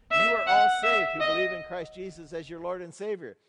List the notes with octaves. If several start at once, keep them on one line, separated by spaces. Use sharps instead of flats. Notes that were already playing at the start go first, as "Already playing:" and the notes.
E5
F#5
E5
D#5